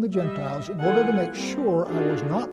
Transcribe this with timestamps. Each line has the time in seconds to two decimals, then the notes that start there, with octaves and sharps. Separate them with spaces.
0.15 G3 D#5 E5
0.80 E3 B3 F4 A4 F#5 G#5
1.34 G3 A#3 C4
1.86 D4 D#4 F4 F#4 G#4 A4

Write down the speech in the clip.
the Gentiles in order to make sure I was not